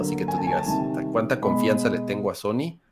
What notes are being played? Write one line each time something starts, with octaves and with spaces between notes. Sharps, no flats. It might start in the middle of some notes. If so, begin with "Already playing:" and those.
Already playing: D3 F#3 A#3
G#5
A5
G#5
A5
C3 D#3 G3
B2 G#3 B5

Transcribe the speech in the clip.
Así que tú digas, ¿cuánta confianza le tengo a Sony?